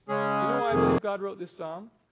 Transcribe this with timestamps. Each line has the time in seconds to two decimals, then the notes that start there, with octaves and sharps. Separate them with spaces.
0.09 C#3 G#3 C#4 G#4
0.70 F2 C3 D#3 A#3